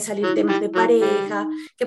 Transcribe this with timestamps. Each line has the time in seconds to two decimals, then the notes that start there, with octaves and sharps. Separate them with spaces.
0.23 F#3 E4
0.32 D#4
0.41 E4
0.49 G3
0.75 F#3
1.01 G3
1.26 D#4